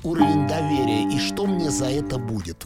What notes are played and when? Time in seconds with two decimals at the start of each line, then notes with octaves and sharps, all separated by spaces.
0.19 G2 G#5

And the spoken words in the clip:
уровень доверия и что мне за это будет.